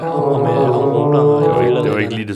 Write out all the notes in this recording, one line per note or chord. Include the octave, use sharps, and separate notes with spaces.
E3
D3
C#3
C#3
E3
C#3
B2
D3
C#3
D3
D3
D3
E3
B2
D3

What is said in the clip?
om, om, øh, om ruter og det var, NFL ikke, det var ikke lige det